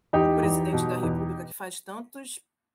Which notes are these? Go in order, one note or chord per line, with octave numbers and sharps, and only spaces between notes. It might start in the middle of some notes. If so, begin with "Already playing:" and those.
E2 D#4 G4
E2
B2
E2